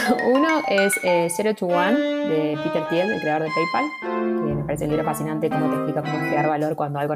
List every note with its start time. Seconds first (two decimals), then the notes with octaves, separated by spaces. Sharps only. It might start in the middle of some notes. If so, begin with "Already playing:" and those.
0.06 F#5
0.19 A#6
0.35 C6
0.49 C#7
0.64 G5
0.78 F#6
0.93 C#7
1.07 A5
1.70 D4
2.54 D#4
2.88 G#5
3.47 C6
4.02 A3 F4 F#4 C5
4.50 A1
4.89 A#3 E5
5.04 A3
5.51 D#3 C4 G4 D#5
6.03 D#3 C4 E4 F#5 B6 D#7